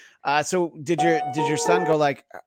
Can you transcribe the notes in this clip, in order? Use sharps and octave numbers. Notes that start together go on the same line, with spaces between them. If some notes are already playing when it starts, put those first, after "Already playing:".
F#5
A#4
A4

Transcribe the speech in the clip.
uh, so did your did your son go like,